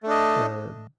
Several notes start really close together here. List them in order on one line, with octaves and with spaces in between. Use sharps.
A3 D4 D#5